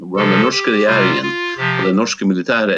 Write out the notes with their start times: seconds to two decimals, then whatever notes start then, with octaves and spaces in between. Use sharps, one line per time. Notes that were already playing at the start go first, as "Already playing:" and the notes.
0.17 C3 F3 A4
0.51 G4
0.87 C3 G3 F4
1.22 F4
1.57 C3 F3 G4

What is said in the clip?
hvordan den norske regjeringen og den norske militære